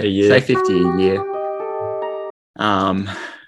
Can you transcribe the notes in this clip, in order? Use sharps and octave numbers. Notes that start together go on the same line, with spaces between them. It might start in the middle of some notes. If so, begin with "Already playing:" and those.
F#4
G4
G4
D#5
A4
A#5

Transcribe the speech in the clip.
a year. Say 50 a year. Um,